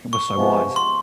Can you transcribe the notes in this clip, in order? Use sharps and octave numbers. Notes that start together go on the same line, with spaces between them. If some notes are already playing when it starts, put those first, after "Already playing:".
C#6
C3 F3 G#3 B3
C6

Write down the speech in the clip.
We're so wise.